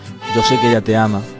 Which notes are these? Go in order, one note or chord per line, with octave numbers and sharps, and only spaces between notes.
A4